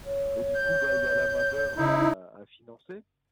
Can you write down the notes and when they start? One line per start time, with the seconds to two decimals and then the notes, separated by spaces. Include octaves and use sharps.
0.05 C#5
0.54 G6
1.77 C#3 D#4 E4